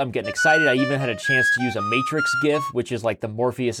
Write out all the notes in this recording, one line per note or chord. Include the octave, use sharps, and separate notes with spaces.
D5
F#6
D5
D#5
G#6
G5
D#6
F6
C#6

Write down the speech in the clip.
I'm getting excited. I even had a chance to use a Matrix GIF, which is like the Morpheus